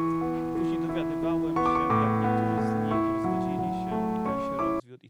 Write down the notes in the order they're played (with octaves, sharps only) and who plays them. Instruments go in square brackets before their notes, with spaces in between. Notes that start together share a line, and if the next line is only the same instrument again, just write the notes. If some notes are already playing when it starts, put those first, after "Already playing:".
Already playing: [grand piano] E3 C#6
B3
E3
E4
E3
B3 C#6
D6
C#6
A2 D6
B3
A2
E4 C#6
F#3
F#3
A3
C#4 C#6
E4 D6